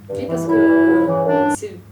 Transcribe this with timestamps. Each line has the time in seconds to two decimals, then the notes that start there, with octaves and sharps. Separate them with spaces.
0.09 G2
0.28 E3
0.47 F#2 E4
0.66 E3
0.87 C#2
1.06 C#3 E3
1.25 F#2 D4